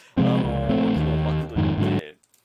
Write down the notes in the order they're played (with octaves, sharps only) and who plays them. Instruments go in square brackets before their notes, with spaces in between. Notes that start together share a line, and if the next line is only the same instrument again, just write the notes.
[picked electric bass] C3 F3 G#3 C4
C#2
A#1 A3 C4
D#2
F2 G#2 D#3
G#2 D3 F#3